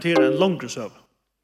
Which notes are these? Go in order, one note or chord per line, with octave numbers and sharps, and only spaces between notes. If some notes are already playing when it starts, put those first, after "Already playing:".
D#4 G4 C5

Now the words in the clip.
til en langre søv.